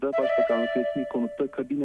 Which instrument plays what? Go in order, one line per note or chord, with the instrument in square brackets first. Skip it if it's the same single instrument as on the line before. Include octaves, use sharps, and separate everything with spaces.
[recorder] E5
D5
E5
D5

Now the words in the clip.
da Başbakanlık resmi konutta kabine